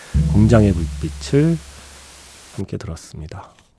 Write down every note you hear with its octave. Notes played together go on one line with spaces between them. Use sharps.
C#2 D3 E3